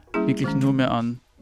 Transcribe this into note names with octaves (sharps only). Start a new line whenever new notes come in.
G3 A#3 C#4 E4 G#4
D#3 G#3 C#4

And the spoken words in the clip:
wirklich nur mehr an